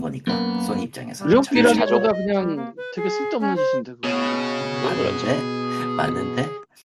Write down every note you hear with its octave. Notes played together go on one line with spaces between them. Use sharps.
F#2 A#3 B3
G3
D#4
C#5
D#5
G3
A#3
B4
G#4
C#4
C5
B2 G#4 C#5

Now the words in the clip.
거니까, 소니 입장에서. 굴욕이라기보다 그냥 되게 쓸데없는 짓인데 그거 그냥. 그건 그렇죠. 맞는데? 맞는데?